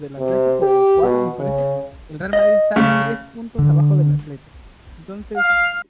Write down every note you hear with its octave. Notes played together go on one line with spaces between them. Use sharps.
C3
G4
B2
C#3
D#5
C#3 A3
D3
F5